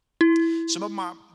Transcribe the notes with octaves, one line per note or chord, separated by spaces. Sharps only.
E4